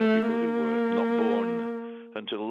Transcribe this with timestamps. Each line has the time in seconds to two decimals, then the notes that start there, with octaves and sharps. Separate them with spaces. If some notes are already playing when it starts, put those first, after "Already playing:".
Already playing: A3
0.30 A#3